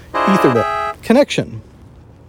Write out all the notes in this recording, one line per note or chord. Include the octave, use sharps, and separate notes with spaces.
D4 E4 F4 G#4 C5 D#5
G#4 E5 G5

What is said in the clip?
Ethernet connection.